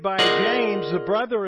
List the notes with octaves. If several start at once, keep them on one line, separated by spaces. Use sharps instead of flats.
F4 G#4 A#4 D5 D#5 F#5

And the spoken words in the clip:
by James, the brother